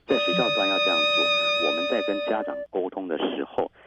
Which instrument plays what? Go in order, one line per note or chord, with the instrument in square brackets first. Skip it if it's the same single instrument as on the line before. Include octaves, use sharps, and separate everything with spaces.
[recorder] D5 [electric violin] D#6